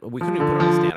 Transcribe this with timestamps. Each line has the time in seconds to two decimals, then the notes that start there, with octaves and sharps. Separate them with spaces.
0.21 F3
0.40 D3
0.60 F3